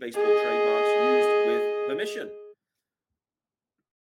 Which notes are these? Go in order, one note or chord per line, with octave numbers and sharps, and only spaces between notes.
G#4 D#5